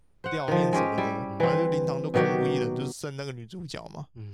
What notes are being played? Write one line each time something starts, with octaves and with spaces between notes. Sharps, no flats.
C5 F#5
D#3 F3
G#3 C#4 G4
G3 E4
E3 C4
B2 D#3 F#3 G4